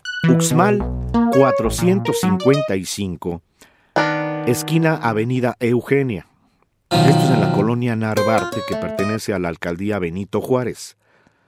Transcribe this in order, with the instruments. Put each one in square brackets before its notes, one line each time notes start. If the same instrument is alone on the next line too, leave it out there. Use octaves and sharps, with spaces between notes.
[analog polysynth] F#6
E3
B2
B1
A#3
C#5
A1
A#2
A#4
F#3
D5
D#5
[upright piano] D#3 [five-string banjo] B3 D4 A#4
[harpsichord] B1 D#3 F3
[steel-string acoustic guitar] C5
F4
C#5
A3
D#5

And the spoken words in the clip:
Uxmal 455, esquina Avenida Eugenia. Esto es en la colonia Narvarte que pertenece a la alcaldía Benito Juárez.